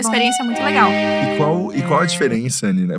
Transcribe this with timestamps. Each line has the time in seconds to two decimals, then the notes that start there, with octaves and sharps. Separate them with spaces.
0.11 F#5
0.53 G#2 D#4 G4
1.75 F3